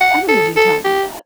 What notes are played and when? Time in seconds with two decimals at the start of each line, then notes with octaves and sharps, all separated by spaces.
0.01 F#5
0.28 A4
0.56 A4
0.84 G4